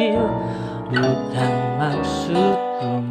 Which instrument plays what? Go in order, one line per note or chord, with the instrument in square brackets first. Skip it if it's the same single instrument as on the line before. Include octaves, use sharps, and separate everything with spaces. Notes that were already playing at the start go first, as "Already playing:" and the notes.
Already playing: [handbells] D#5
[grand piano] B1 A#2 A#3 E4 A#4
[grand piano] C#3 G#3 B3 [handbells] E5
[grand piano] D#2 D#3 G#3 C#4 F#4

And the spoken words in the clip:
maksudku